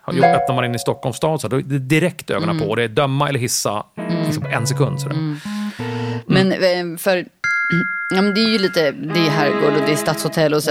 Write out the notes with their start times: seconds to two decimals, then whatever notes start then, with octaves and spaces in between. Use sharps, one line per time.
0.20 B4 C#5 F5 F#5
3.97 F3 G#3 A#3 D#4 E4
4.42 C#3 B4
5.45 G#3
5.79 A#2 B3 A4 A#4
7.44 F6 G#6 C7
9.10 G#3 E4 G#4 D#5 E5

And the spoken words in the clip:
Mm. Öppnar man in i Stockholms stad så här, då är det direkt ögonen på. Och det är döma eller hissa liksom på en sekund. Sådär. Men eh, för... Ja, men det är ju lite, det är herrgård och det är stadshotell och så.